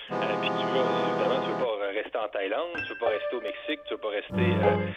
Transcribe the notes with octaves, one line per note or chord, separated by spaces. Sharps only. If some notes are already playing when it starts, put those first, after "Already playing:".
C3 E3 F3 G#3 B3
G6 E7
D5
G2 F3
G#4 C5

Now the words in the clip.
euh, puis que tu veux, évidemment, tu veux pas rester en Thaïlande, tu veux pas rester au Mexique, tu veux pas rester euh,